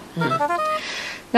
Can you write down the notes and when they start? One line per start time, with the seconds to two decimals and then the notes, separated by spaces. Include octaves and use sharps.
0.21 A#4
0.30 E5
0.40 D4
0.49 F4
0.58 D#5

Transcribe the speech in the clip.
うん。